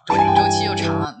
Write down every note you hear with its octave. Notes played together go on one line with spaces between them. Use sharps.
G2 E3 A5
G#5
G5
G#5
G2 E3